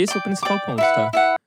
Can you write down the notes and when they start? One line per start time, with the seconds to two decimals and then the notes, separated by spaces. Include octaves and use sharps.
0.08 D5 G5 D6
0.43 D5 G5 D6
0.78 E4 B4 F#5
1.13 E4 B4 F#5